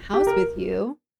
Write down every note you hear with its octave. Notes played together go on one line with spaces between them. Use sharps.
G4
A#4